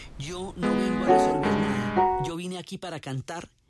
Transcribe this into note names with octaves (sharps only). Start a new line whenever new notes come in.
G#3 B3
C#4 F#4 A4
G2 G#3
F#4 B4 A#5